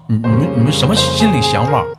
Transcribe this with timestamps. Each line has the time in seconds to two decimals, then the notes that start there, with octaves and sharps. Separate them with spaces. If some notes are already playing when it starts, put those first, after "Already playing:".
0.24 F2 C#3 G3 A#3 C#4 C5
0.97 C5
1.20 G#4
1.43 G#4
1.68 A#4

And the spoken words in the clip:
你你们你们什么心理想法？